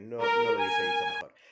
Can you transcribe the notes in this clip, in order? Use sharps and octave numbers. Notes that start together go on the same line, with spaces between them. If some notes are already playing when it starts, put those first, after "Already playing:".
A#4
G#5